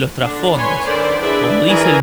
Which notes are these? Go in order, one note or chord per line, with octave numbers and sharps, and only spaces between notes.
D3 D4
B4 C#5 G#5 C6
D3 D#3 B4 C5 D5
D4 E4 G#4 B4 D5 E5
E3 G#4 A#4 G#5 A#5